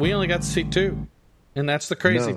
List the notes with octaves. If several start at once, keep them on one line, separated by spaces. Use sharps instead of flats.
A1 D3 G3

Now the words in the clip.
We only got to see two, and that's the crazy No.